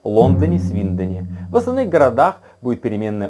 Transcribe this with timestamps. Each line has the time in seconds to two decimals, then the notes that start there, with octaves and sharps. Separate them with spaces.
0.21 F#2 F3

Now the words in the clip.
Лондоне, Свиндоне. В остальных городах будет переменная